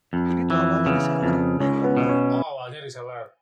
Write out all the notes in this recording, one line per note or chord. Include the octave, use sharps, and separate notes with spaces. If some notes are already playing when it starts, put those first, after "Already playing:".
F2
E3
C#3 B3
F2
C#2 C#4
B3
B2
C#4